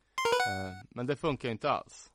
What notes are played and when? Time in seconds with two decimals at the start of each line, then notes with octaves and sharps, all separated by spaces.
0.18 C6
0.25 A#4
0.32 B4
0.40 F#5